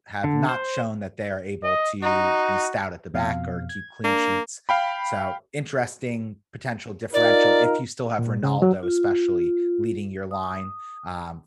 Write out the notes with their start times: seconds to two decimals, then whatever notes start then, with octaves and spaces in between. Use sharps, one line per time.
0.24 D3
0.49 C5
1.63 D#5
2.03 D#4 F#4
3.14 F2 B2 F5
3.69 G#6
4.04 A#3 D4
4.69 F5 G5 B5
7.14 D#4 F4 A#4 D5
8.19 A#2
8.43 C#3
8.62 F#3
8.83 F4
10.31 D#6